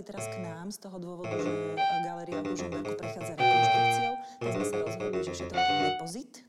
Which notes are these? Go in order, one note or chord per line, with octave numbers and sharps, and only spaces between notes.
A2
A2
G#2
G2
G#2
G5
G2
G2
F2
G2
G#2
A2
A2
B2 G5
A#2
A2
A#2
A#2
A2
G2
G#2
G#2
A2
G#2
F#2
F2
F2
F2 F#5
G2
F#2